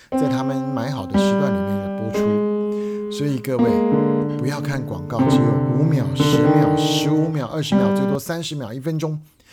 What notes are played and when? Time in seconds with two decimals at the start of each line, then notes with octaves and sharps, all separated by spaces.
0.12 C4
1.14 G3
2.14 G#3
3.59 A#3
3.67 G#3
3.92 D3
5.19 C3
5.26 D3
5.32 C3
6.20 D3
6.33 D3
6.45 D#3
7.72 G3